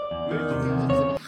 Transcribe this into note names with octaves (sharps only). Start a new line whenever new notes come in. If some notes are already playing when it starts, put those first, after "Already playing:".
Already playing: D5
E2
D#3
C3
E2
C#3 C#5